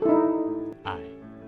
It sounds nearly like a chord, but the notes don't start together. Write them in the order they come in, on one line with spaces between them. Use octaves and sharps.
A4 E4 D#4